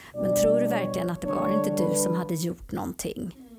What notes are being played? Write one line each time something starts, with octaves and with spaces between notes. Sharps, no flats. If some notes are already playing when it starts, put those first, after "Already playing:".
B2 G3 D4 D5
C#5
D3 G3 D4 C#5
B4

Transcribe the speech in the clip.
men tror du verkligen att det var inte du som hade gjort någonting?